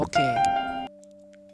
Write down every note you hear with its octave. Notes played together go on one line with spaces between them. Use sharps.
F5
G5
F5